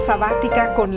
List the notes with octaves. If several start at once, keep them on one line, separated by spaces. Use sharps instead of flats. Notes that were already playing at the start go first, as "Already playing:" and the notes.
Already playing: A4 C5
A#4 D5
D5 F5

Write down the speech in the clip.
sabática con